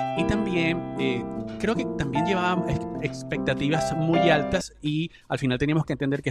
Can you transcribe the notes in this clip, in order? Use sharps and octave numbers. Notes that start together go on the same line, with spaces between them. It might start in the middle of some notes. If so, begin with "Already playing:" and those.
Already playing: C3 E5 G5
G3 A#3 E4
C3
G3 A#3 E4
A2
F3 A#3 E4
A2 F5 A5
F3 A#3 E4
C3
G3 C4
C3 E5 G5
G3 C4 D5 F5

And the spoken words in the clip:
Y también eh, creo que también llevaba ex- expectativas muy altas y al final teníamos que entender que